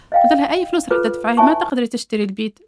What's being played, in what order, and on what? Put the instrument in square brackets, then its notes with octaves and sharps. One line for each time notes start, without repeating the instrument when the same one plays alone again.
[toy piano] D#5 F5 G5
F4 G#4 A4 B4 C#5
E4 C#5 E5 G#5 A5 C#6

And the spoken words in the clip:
قلت لها أي فلوس راح تدفعيها ما تقدري تشتري البيت.